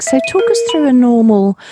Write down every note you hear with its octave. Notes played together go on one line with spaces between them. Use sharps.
E5
D#7
A#4
B5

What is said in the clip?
So, talk us through a normal